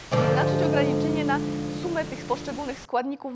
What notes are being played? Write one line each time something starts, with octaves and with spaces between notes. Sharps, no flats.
G#2 D3 F3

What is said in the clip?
wyznaczyć ograniczenie na sumę tych poszczególnych składników